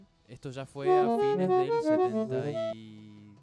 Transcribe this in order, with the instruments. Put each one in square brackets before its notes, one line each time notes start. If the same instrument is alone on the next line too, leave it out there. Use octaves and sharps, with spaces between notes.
[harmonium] F#4
A#3
G#4
F#3
F#4
A#4
D#4
F#4
A3
C3
D3
E5